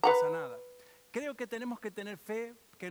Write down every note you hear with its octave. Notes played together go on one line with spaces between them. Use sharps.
B4 F#5 A#5